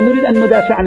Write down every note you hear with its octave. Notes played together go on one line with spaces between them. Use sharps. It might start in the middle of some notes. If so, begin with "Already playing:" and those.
Already playing: C5
C5
F5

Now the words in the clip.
نريد أن ندافع عن